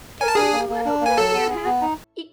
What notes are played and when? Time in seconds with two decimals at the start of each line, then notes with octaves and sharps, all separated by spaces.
0.21 A#4 G#5
0.28 A5
0.35 D4 G#4 G#5
0.53 A#3
0.69 A#3
0.85 D4
1.01 A#3 G#5
1.17 F#3 A4 A5
1.33 B3
1.50 G#4
1.65 B3
1.82 D#4